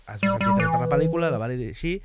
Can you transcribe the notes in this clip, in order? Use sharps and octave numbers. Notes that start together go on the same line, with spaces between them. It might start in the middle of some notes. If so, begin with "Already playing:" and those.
G3
G3
E3